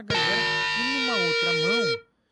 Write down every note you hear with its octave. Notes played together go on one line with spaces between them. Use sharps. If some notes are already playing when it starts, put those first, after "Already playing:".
A#4 A5